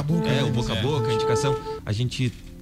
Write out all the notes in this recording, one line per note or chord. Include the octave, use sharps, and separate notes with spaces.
A3
A4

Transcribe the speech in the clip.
a boca, é, né? o boca a boca, a indicação, a gente